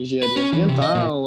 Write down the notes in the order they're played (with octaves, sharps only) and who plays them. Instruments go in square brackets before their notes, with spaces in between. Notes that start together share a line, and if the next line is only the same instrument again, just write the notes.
[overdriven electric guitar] B4
C#4
E3
C3
D#5
A#2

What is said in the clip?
engenharia ambiental,